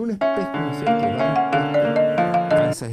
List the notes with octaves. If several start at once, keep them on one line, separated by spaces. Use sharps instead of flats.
C#4 E5
D3
A#3 F5
F5
C#4 E5
F#5
D3 F5
D5
A#3
D#5
F3 F5
F5
D3 D#5